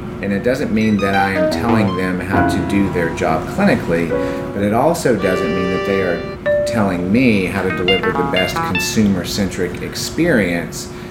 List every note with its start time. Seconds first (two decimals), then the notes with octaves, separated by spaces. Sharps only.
0.81 B6
0.99 D#6
1.13 G5
1.36 D#4
1.51 E2
1.69 A2
1.88 C6
2.33 F2 C#3 E4 F5 F#6
4.10 C#4 B4
5.19 G4 D5
6.46 D5
7.70 D#4
7.88 F5
8.03 A3
8.15 C#3
8.36 F5
8.56 E3
8.75 A5